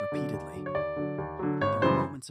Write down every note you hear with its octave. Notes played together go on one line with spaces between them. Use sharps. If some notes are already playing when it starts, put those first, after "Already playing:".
Already playing: D5
D3 F#3
D#2
D3 F#3
C#5
D#2 D5
D3 F#3
D#2
D3 F#3
G#1 C#5
F#2 C#3 E3 G3 C5